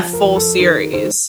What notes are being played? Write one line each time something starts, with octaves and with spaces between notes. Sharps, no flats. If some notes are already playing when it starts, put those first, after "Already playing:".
Already playing: F3
A#4
F2
A4
D#3 A#4
D#3 C5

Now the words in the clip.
a full series.